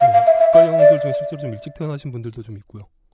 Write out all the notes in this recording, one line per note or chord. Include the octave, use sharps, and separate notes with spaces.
F5
F5
E5
E5
E5
D5